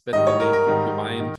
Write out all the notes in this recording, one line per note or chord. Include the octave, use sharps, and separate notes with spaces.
G#2 D#3 G3 D#5
C#5
A#4
A#4
G#2 D#3 G3
D#3